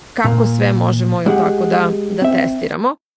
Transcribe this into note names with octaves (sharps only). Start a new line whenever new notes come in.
A#2 A#3
G#3 E4 G4 G#4 F#5
C4 E5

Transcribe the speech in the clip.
kako sve možemo jel tako da, da testiramo